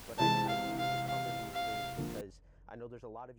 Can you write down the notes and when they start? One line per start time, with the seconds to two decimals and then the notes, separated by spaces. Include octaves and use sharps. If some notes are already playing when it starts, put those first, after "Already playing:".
0.19 C3 E3 G#3 A5
0.49 F5
0.78 F5
1.08 F5
1.53 F5
1.98 D3 F3 A#3